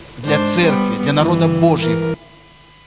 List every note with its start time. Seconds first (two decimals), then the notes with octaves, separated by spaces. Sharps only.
0.24 G#2 D4 C5
0.62 G3 B3
1.15 G2 E3
1.80 E3 A#4